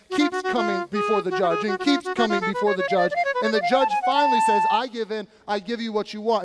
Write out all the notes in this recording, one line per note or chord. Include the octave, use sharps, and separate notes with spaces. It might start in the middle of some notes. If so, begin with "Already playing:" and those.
F#4
F4
F#4
F#4
F4
G#4
F#4
F#4
G#4
F#4
F#4
F4
F#4
F#4
F4
A4
B4
C#5
C#5
F5
D5
D5
F5
C#5
B4
C#5
D5
F5
F#5
A5
G#5
F#5
A5